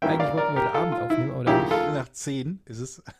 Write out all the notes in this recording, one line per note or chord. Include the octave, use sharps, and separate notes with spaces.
A1 G2 E3 A#3 C#4 E5 G5
D5 F5
A#4 D5
G4 A#4
F4 A4
F4
E4
D2 C#3 F3 A#3 C#4 E4 G4
F4 A4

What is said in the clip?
Eigentlich wollten wir heute Abend aufnehmen, aber da habe ich, nach zehn ist es